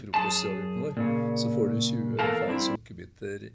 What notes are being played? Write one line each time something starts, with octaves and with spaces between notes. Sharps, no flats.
F#2 G#4 A5
A#2 C#3
E2 A4 A#4 F5 A5
G3 C4 D4 E4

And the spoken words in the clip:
frokostyoghurten vår, så får du 20 færre sukkerbiter